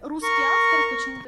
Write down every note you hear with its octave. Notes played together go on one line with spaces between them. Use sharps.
A#4 C#6